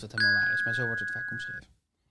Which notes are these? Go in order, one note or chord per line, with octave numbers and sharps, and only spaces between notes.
F#6 G#6